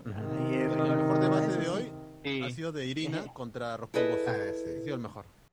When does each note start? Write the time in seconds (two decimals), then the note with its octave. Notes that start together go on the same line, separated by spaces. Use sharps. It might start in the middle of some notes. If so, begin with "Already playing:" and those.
0.17 C3 D#3
3.94 E4 G#4 A4 B4 D#5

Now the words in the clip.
Ayer El mejor debate de sí. hoy Sí. ha sido de Irina contra Rospulgoso. Ah, sí. Ha sido el mejor.